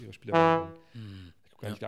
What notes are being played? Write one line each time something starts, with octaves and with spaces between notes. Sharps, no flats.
E3